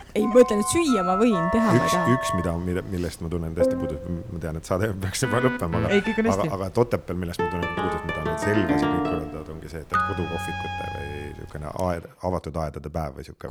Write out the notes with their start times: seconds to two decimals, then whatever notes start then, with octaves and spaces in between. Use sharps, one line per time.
0.19 F#5 C6
0.86 F5 E6 F6
1.29 D5 E5 A#5 C#6
3.60 C4
5.24 B3
5.72 A2
5.90 F#5
6.04 A5
7.39 A4
7.62 D5
7.77 G#3
7.89 A4
8.09 D5
8.25 A3
8.42 D#4
8.55 F4
8.69 D3
8.82 A#3
9.05 E5
9.94 F#2 G#5 D#6 F#6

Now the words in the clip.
ei, ma ütlen, et süüa ma võin, teha ma ei üks, taha. üks, mida, millest ma tunnen tõesti puudust, ma tean, et saade peaks juba lõppema, aga aga, aga Otepääl, millest ma tunnen ka puudust, mida näiteks Elvas ja kõik korraldavad, ongi see, et, et kodukohvikute või niisugune aed, avatud aegadade päev või niisugune.